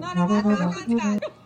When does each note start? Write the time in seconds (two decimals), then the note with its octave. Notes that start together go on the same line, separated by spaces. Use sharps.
0.14 F3
0.28 G#3
0.43 G#3
0.57 F3
0.87 A#3
1.01 G#3